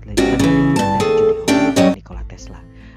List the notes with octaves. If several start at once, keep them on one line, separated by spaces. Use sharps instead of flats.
E2 G#2 C#3 F#4 G4
C#3 E3
G2 A5
D#2 G#4 A4
A2 C#4 D4 G4 E5 G5
F#3 G3 C#4 G4 C#5 D#5